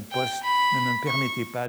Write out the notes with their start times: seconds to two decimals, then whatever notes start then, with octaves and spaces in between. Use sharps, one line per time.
0.11 G5
0.43 B5
1.07 C#6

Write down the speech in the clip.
poste ne me permettait pas